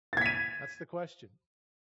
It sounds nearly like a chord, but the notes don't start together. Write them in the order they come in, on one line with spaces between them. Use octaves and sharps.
A6 G#6 B6 D#7